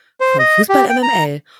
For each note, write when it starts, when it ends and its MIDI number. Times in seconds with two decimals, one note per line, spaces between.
0.20 0.37 72
0.39 0.62 75
0.69 0.85 67
0.89 0.98 79
1.03 1.24 82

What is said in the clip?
von Fußball MML